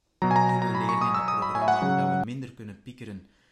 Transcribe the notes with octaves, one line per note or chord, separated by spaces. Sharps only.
B2 F#3 A#5
G#5
A#5
A#5
A#5
B5
C#6
D#6
E6
D#6
B5
G#5
E5
F#5
C#3 F#3